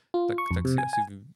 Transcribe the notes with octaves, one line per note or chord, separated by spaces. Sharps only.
F4
C#6
F2
C3
G#5
G#5